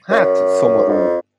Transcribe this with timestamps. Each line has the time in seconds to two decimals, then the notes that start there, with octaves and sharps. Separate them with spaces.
0.11 F#2
0.89 F2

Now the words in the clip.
Hát szomorú,